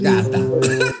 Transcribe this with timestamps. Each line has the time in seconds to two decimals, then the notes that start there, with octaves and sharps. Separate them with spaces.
0.25 C3
0.53 C3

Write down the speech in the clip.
gata.